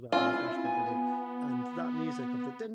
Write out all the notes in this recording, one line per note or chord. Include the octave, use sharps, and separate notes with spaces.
C4 F4 G#5
E4
B3 G#5